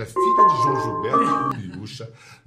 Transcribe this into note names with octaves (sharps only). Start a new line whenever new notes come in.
F4 F#4
D#4 G4 D#5 C6
D4 D#4 G4 A4
C#4 A#4 D#5 D6 D#6
D4 C#6